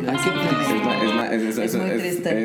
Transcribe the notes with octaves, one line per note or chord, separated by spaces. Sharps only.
F4
D4
D#5
G#3
C5
D#4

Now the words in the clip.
Ay, qué triste. Es, femenina. ma- es, ma- es, es, Es muy es- triste.